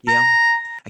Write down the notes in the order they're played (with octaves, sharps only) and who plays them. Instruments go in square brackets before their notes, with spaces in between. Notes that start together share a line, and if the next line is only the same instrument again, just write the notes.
[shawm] A#5